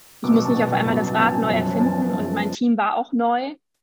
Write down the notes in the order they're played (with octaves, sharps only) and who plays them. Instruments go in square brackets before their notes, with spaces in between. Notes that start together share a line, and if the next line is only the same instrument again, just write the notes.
[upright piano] B2 F#3 B3 D6
C#6
A5
B2 F#3 B3
A5
B2 F#3 B3 B5
A5
B2 F#3 B3 A5
G#5
A5
F#2 F3 B3 C#5
B4
C#5
G#5
F#2 F3 B3 A5
F#2 F3 B3